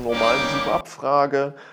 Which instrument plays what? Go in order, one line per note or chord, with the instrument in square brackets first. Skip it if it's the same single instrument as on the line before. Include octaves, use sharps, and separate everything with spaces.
[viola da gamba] G3 [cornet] A#3 [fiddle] C#4 D#4 [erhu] D6